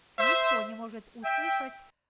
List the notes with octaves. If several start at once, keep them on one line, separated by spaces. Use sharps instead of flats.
C5 E5
E5 G5